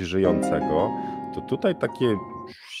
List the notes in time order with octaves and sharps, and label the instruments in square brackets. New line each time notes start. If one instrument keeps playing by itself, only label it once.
[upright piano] D#3 G3 C4 D#5
F5
G#5
A#5
A#5
C6
C6
C6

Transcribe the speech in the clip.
żyjącego, to tutaj takie